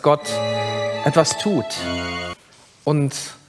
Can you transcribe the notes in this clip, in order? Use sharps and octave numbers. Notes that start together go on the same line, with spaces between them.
A2 G#4 D5 B6
A5
E5
F2 D#5 F5 C#6 F#6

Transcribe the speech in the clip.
Gott etwas tut. Und